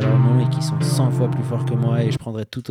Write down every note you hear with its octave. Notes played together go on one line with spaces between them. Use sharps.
C3 D#3
D3 F3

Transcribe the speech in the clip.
leur nom et qui sont 100 fois plus forts que moi et je prendrai tout